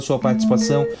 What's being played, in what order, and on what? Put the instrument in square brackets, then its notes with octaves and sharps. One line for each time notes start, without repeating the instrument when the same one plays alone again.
[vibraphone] A3
A#4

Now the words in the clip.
sua participação